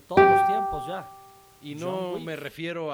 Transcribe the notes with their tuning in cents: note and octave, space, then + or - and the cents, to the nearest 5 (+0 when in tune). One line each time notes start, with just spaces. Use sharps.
G4 -5